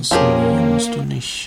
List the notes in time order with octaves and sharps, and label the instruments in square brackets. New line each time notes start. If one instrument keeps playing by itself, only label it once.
[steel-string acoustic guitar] F2 C#4 A#4 [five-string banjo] F3 G4 G#4 [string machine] A#3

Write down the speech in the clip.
Das, nee, musst du nicht.